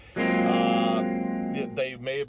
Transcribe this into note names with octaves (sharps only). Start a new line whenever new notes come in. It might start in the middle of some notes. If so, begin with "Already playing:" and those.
F#3 G#3 A#3 C4 F4